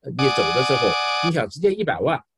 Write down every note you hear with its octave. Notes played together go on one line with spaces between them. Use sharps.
D5 F#5 G#5 D6 D#6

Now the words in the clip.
你走的时候，你想直接一百万